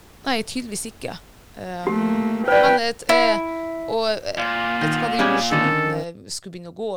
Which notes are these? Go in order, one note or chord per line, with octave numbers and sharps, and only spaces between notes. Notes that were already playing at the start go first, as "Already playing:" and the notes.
A3 A#3 G4
B4 C5 D5 G5
E4
A#2 F4
D#3
G3 G#3 C#4
D3 D#3 C#4 A4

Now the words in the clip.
Nei, tydeligvis ikke. Um, men et, eh, Og eh, vet du hva, det gjorde så vondt når jeg skulle begynne å gå